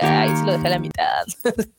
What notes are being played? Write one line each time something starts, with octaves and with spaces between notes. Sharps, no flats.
D#3 A#3 G4 C#5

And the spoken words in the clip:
ay, se lo dejé a la mitad.